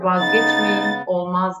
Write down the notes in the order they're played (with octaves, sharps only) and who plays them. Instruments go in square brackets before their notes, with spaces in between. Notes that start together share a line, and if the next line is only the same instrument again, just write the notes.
[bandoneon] C#3 B3 [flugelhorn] D#4 [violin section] A6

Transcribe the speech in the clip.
vazgeçmeyin, olmaz